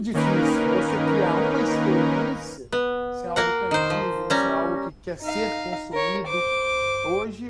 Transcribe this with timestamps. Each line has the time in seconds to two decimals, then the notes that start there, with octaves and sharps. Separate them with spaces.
0.14 D#3 A#3 C#4 D#4 A#4 B4
2.72 B3
3.36 A#3 A#4 F#5
3.71 D#3 C5
3.90 F3
4.30 G3 C#4 A#5
5.21 D#4 F5
5.92 A#4 C#5
6.27 C5 D6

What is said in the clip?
difícil você criar uma experiência sem algo tangível, sem algo que quer ser consumido. Hoje